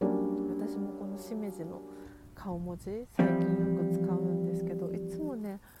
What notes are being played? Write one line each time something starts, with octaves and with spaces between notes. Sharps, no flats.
F#3 G3 A#3 C#4 D4
E3 F3 G3 C4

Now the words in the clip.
私もこのしめじの顔文字、最近よく使うんですけど、いつもね、